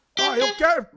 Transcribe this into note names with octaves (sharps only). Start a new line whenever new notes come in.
G4
G#4